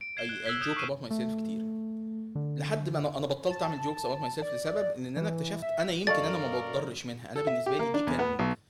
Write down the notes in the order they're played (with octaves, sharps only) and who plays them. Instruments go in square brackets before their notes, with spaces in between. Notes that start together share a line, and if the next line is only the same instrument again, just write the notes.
[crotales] D7
G#6 C7 E7 G7
F#6
E6 F#6 G#6 B6 G7
D#6 G6 E7
C#6 E6 F6 C7 D#7 E7
[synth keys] A3
D3
[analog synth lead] A5
D5
E3
E5
[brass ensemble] F#2 A#4 [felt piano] A4 D#5 C#6 [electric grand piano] D5 F5 [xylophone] A6
[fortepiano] A4
E5
G4
A#3
D4
E2
B3
B1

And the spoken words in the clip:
I I joke about myself كتير. لحد ما أنا بطلت أعمل jokes about myself لسبب إن أنا اكتشفت أنا يمكن أنا ما بتضرش منها. أنا بالنسبة لي دي كان